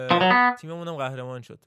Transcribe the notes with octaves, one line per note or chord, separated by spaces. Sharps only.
F3
F#3
B3